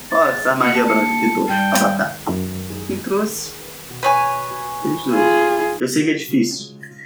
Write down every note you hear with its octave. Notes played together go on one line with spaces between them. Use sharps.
A6
A#3 C#7
A5
A#3 C#7
G3 G5
F#2
B4 C#5 G#5
F4 G#4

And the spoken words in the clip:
Olha essa magia branca aqui toda. Avatar. Quem trouxe? Eles dois. Eu sei que é difícil.